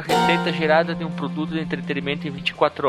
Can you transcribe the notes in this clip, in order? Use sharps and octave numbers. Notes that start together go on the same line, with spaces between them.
F3 A#4 F#5 G5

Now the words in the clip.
receita gerada de um produto de entretenimento em 24